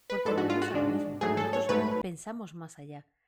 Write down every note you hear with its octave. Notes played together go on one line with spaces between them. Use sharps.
B4
G#2 G#3 D4 A4
F#4
F4
F#4
G#2 G#3 D4
G#2 F#3 A3 G#4
A4
C#5
G#2 F#3 A3 B4